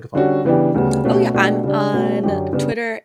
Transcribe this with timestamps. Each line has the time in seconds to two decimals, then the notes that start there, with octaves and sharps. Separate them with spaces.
0.15 D3 G3 C#4 F#4
0.45 C#3 E3 B3 D4 G4
0.74 D2 C#3 G3 B3
1.04 B2 A3 C#4
1.34 B2 A3 D4 G4
1.64 C#3 G3 D4
1.93 B2 A3 C#4 F#4
2.23 F#2 D3 F#3 C#4 G4
2.53 C#3 G3 B3 D4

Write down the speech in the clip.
can follow you. Oh yeah, I'm on Twitter,